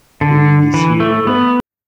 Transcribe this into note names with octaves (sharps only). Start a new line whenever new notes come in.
D3
E3
A3
B3